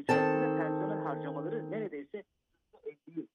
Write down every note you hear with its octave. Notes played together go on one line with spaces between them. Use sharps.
D#3 C4 A4 A5